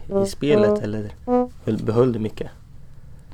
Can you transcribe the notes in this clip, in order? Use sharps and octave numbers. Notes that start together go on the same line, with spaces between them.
G3
G#3
B3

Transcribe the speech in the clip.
i spelet eller behöll du mycket?